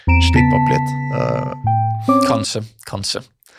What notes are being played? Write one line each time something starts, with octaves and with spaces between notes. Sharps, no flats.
E2 C4 A#5 D7 E7
C#3 B3 A5 B6
A2 G5
C4 C#4 C#5 D6